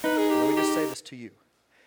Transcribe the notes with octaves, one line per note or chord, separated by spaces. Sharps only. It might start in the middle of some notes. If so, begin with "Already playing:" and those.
D#4 B4
G#4
G4
G#4
G4